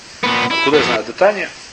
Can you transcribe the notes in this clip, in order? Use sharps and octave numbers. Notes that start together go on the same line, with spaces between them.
A#2 B3
E4
F2 B3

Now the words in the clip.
Откуда я знаю детание?